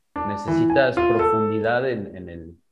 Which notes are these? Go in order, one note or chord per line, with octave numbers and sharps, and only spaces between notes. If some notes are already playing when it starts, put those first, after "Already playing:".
D4
E3
G#5
F4
A4